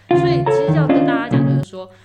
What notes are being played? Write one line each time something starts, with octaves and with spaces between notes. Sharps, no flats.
D#2 C#3 F4
A4 C#5 A#5
E2 D#3
C#4 D4 F4 D5 D#5
B1 A#2 C#3